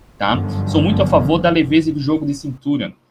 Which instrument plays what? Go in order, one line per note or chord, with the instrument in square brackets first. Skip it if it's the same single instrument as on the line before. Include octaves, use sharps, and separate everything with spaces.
[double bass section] G1 F#2 D3 D#3 F3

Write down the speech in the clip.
tá? Sou muito a favor da leveza do jogo de cintura.